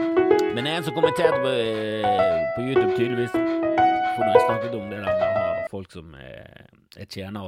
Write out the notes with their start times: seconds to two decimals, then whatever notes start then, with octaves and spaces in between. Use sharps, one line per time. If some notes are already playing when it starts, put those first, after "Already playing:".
Already playing: E4
0.17 F#4
0.31 G#4
1.03 B4
1.24 B4
1.32 C#5
2.04 F#5
2.19 E5
2.76 F#4
3.34 E4
3.63 D#5
3.78 F#5
4.21 E5
4.35 B4
4.49 C#5
5.07 D#5
5.21 E5
5.36 E5